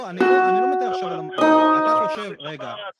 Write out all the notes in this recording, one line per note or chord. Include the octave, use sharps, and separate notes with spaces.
F#4
D#4 D#5